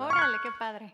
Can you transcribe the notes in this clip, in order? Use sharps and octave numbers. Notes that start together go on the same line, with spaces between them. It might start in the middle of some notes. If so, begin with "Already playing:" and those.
C#6 F6 F#6 G#6 C#7